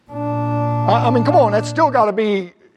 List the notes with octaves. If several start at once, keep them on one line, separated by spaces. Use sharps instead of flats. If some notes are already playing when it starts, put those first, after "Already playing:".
A#2 D4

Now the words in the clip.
I mean, come on, that's still got to be